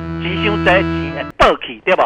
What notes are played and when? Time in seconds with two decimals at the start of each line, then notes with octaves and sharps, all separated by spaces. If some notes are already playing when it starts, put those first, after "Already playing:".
Already playing: E2 E3
0.36 E4
1.09 D3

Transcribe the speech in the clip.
急需在钱诶爆起，对吧？